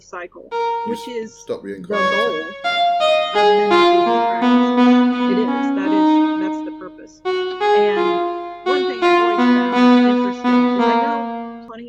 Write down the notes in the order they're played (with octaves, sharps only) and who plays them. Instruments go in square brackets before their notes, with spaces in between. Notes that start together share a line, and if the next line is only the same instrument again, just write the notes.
[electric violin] A#4
C#5
F5
D#5
G#4
F4
A#3
B3
B3
B3
C#4
D#4
F#4
G#4
F4
F#4
F4
B3
B3
B3
A#3